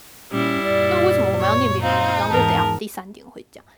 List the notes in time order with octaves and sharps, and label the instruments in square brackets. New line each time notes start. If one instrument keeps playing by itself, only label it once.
[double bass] A#2 [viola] G3 E4 [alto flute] C#4
[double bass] F#2 A#2 [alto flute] D5
[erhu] C#5
[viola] C4 F4 [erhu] D#4 [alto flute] F5
[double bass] E2 G#2 [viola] B3 A#4 [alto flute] A5